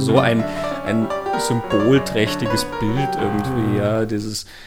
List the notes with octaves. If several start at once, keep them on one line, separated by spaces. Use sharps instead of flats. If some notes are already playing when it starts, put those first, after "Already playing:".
Already playing: G3
F#2
D5
D3 E5
E5
D5
C#4
E5
G3
D5
G4
B3 A#4
F#3
C#5
D5
F#2
D3 C#5
C#5
B4
B3
A#4
F#3
G4
E1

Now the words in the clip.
so ein, ein symbolträchtiges Bild irgendwie, ja, ja dieses